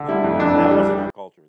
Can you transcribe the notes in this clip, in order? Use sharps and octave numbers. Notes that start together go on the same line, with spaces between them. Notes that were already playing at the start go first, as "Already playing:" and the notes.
Already playing: D3
G3 E4
F2
F2 D4
E3
G3